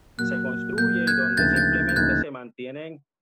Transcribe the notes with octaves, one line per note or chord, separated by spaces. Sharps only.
A#2 F#3 A#3 F#6
A#2 F#3 A#3 G6
F#6 G#6
D2 C#3 F3 A#3 D#4 G6 A6
G6 A6
G6
D2 C#3 F3 A#3 D#4 F#6 G#6